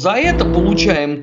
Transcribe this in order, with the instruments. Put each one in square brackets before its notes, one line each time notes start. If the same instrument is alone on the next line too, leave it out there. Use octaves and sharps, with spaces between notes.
[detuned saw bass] A#1 [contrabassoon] E3